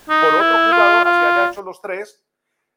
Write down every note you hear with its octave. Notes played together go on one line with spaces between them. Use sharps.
D#4
E4
F4
F4